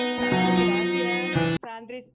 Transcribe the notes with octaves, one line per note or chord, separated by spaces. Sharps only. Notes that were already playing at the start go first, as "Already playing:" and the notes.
Already playing: B3 D#4
B3
F#3
F3
F3 D#4
E3 D4